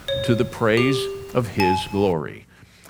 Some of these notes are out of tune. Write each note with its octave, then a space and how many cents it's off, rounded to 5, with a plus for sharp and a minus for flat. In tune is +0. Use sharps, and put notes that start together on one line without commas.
C#5 -15
G4 +5
G#5 +35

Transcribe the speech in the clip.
to the praise of his glory.